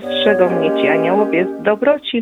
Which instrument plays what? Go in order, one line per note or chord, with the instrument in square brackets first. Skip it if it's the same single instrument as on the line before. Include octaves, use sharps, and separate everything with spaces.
[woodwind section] G2 B3 [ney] C#5
[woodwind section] G#3 A#3 C#4 [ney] G4